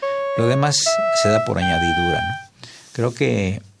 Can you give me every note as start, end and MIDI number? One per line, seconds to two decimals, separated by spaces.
0.03 0.73 73
0.86 1.47 76
1.62 2.42 79